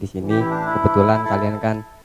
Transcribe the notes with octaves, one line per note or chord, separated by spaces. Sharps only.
A1 A2 E3
G4
E4
D4
E4
E4
E4 A4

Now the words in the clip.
di sini, kebetulan kalian kan